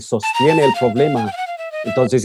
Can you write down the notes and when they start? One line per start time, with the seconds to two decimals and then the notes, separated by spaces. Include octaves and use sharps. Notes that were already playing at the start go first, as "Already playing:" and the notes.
0.23 A5
0.34 A#5
0.48 A5
0.61 A#5
0.75 F5
0.96 F5
1.17 G#5
1.26 G5
1.33 F5
1.37 F#5
1.47 F5
1.58 E5
1.72 D#5
1.85 E5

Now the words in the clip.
sostiene el problema. Entonces